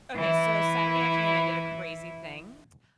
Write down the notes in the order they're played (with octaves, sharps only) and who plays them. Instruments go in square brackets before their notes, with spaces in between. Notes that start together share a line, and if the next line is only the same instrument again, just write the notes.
[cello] E3 E4